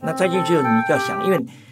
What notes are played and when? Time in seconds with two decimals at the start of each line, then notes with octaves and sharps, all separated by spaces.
0.02 C4
0.33 A4
0.64 G5
0.95 G4